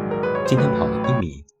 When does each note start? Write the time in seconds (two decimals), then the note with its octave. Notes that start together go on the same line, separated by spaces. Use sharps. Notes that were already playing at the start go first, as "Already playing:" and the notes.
Already playing: A#1 G#2 D#3 F#3
0.11 A#4
0.23 B4
0.35 C#5
0.46 C5
0.57 A1 A2 F#3 B4
1.04 C#5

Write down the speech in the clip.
今天跑了一米